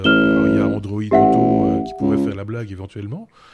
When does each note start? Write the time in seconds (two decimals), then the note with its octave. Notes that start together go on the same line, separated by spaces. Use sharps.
0.04 A1 F6 E7 G7
1.11 A1 G4 E5 F#5
2.01 C#2